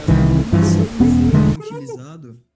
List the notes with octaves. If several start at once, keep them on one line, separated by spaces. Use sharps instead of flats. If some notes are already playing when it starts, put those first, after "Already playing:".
C2 D#3 E3
G2 E3 F3
E1 B3 C#4
E1 D3 G#3 A3